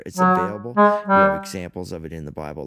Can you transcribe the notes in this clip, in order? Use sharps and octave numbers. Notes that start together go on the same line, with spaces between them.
F#3
G#3
G3